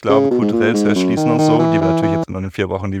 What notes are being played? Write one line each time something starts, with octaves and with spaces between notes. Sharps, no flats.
C#3
B2
G#2
A#2
G#2
F#2
D#3
D#3
E3
E3
E3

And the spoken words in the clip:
glaube, kulturell zu erschließen und so, die wir natürlich jetzt in den vier Wochen, die